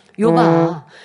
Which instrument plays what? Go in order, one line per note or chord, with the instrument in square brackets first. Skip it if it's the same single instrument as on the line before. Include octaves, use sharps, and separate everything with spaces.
[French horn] E3